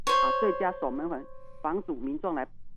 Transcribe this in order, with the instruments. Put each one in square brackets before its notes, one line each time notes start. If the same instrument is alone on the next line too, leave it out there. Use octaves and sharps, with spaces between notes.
[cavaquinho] C5 C#5